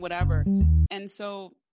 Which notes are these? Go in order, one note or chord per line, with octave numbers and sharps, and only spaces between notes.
F#1
G3
D#2